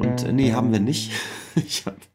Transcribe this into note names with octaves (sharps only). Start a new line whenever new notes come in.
B2
A2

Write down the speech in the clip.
Und äh, nee, haben wir nicht. ich hab,